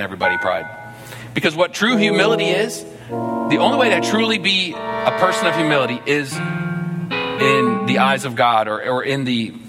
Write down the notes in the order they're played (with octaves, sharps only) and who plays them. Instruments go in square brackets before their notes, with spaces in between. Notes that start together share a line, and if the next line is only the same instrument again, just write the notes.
[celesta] G#5 A#5 F#6 C7
[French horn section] E3 G3 G#3 G4 G#4
[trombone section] A#2 A#3 C#4 E4 F4 A#4
[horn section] G3 G#5 A#5 [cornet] A3 [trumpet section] A#4 D5
[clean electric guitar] D#3 F3
C4 G#4 B4
[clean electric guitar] G#3 [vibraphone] A4 C#6
[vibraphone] G3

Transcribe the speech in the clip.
everybody pride. Because what true humility is, the only way to truly be a person of humility is in the eyes of God or, or in, the,